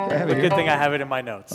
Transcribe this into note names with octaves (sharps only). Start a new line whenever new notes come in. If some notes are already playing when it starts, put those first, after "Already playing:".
Already playing: G3
D3
F3
G3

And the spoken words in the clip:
I have But good thing I have it in my notes.